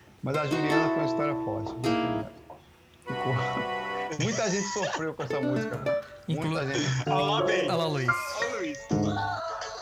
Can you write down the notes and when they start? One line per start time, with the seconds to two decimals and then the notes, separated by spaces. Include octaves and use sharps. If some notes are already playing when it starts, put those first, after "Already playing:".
0.34 C5
0.51 D#4 F#4
0.70 E4 A4
1.84 A#3 D#4 E4 G#4
3.07 G2 C3 F#4 B4 B5
5.30 A4
5.43 D4
5.56 A3
5.73 C#2
5.86 D5
7.06 D3 F5 F7
7.38 F4 F#4 C5 C#5
8.08 C6 D6 F6 C7
8.40 C#5 A#6
8.91 D2 G#2
9.16 G5 A5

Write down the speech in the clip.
mas a Juliana foi uma história forte. É, Ficou. Muita gente sofreu com essa música. viu? Inclu- Muita gente. Olha lá, vem. Olha lá, Luiz. Olha o Luiz.